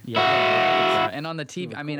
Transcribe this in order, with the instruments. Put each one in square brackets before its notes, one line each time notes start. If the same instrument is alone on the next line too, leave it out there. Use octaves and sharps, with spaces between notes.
[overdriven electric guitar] E4 F#4